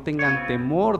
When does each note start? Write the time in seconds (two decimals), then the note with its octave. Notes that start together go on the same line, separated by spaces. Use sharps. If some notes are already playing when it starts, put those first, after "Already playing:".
0.19 C#5
0.24 B3
0.28 F4
0.33 C4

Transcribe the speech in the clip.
tengan temor